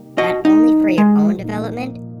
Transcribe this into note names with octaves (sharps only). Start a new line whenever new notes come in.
F#4 D#5
D#4
G#3